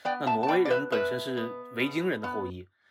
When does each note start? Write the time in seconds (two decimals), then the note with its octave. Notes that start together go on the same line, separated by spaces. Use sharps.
0.05 B3 D5 G5
0.26 E5 A5
0.43 A5
0.48 B2 D5 G5
0.65 D5
0.70 B4 E5
0.92 B2 B4 E5
1.37 B3
1.80 B2
2.24 B3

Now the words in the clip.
那挪威人本身是维京人的后裔，